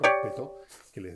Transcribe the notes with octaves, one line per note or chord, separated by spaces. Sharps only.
G4 C#5 D5